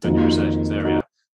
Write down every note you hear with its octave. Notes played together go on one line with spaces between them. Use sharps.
F2 D#3 A#3 D#4 F#4
D#4 F#4